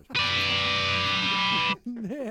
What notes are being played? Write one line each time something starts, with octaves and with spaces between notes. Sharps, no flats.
B4 D5